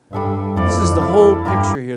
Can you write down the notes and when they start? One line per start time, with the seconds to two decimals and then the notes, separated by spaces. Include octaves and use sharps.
0.12 G2 G3 D4 A4 E5
0.56 F2 E4 A4 D5 F5
1.01 E4 A4 D5 F5
1.45 G2 A#3 E4 G4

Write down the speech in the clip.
This is the whole picture here.